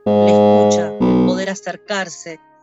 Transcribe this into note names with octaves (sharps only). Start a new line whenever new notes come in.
G#2
B1